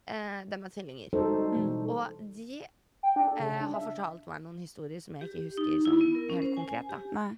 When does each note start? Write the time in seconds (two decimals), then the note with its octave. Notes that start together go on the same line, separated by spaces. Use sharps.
1.13 G3 G#3 D#4 F#4 A4 C5
1.38 C4
1.56 B2 E3
3.03 G5
3.16 D4
3.27 A4
3.40 C#3
3.60 D4
3.74 E5
5.21 G4
5.57 D#4
5.85 E4
6.01 B3
6.15 A#4
6.30 C#4
6.42 C5
6.57 G#5
6.89 G4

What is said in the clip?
Eh, dem er tvillinger. Mm. Og de eh, har fortalt meg noen historier som jeg ikke husker sånn helt konkret. da Nei.